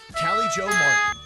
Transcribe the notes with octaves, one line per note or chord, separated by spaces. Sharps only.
E5
G#4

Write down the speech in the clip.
Callie Joe Martin